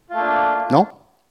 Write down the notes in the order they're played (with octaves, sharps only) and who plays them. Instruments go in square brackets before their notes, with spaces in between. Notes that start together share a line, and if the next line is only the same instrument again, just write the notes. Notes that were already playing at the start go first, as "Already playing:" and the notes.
[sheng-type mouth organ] F4
A3
A#3
D4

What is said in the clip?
Non?